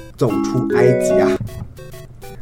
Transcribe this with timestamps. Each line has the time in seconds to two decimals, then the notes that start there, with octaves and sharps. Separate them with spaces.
0.30 G#3 C#4 E4
0.70 F#4 G#4
0.73 F#3 B3
0.80 B4
0.86 D#5
0.90 C#5
1.01 D#5
1.09 G#3 C#4 F#4 E5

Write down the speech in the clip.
走出埃及啊！